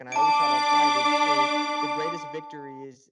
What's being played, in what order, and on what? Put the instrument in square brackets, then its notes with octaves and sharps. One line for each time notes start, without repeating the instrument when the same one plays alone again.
[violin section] D4 D6 [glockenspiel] A5 D7